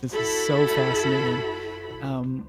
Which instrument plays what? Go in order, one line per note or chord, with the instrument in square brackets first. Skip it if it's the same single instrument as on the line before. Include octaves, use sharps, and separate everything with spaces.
[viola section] E4 F#4 A4 B5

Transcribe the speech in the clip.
This is so fascinating. Um,